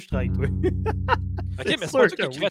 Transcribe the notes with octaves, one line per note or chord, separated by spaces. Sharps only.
C2 F#2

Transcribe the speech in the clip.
je travaille avec toi. OK, mais c'est pas toi qui que écrivais oui.